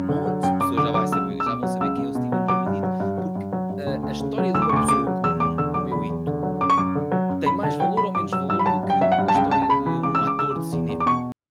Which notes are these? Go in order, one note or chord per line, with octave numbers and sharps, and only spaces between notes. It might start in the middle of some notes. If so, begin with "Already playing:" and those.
Already playing: F#2
D3
F#3
F#2 G5
F#2 D6
D3 D6
F#3 D6
C#2 E6
C#2
E6
B2 D6
F#3
C#2 E6
C#2
B2
F#3
F#3 D6
G2
F#3
G2
F#3
G2
F#3
G2
D2
D2
C#3
F#3
D2 E6
D6
C#6
D2 D6
C#3 D6
F#3
E2 E6
E2 D6
D3 E6
F#3 D6
E2 B5
E2
D3
F#3
F#2 D6
C#6
F#2 D6
D3
F#3
F#2
F#2 B5
D3 A5
F#3 G5
F#3 B5
G2 D6
F#3 E6
G2 E6
B5
F#3 A5
G2
G5
F#3 E5
F#5
G2
A5
C#2 G5
C#2 A5
A5
C#3 B5
E3 B5
C#2 D6
E6
C#2
D6
C#3 E6
D6
E3
E2
E2
D6
B2 C#6